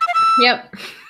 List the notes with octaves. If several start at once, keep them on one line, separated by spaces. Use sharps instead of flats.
E6
F5
E6